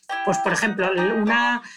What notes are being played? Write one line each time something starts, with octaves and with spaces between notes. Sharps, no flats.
E4 G4 G5
A#4 D5 A5
D#4 F#5
C4 D#5
D#4 G4 G#4 D#5
E4 D5 G#5 C#6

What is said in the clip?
Pues, por ejemplo, una,